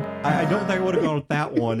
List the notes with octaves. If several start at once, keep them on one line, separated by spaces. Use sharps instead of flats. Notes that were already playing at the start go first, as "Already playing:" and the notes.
Already playing: F#2 C#3 G#3 D#5
C#2 C3 F#3 F5